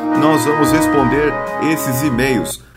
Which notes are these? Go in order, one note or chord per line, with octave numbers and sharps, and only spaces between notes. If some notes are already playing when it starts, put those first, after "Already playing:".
Already playing: A#2 A#3 D#4
B4 D#5
B2 G#3 C#4